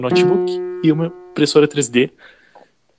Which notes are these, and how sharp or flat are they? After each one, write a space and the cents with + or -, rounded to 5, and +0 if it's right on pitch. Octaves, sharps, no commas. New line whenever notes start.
F#3 -45